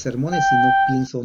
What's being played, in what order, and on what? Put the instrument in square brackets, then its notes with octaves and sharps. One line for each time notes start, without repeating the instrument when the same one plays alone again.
[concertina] G5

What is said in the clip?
sermones y no pienso,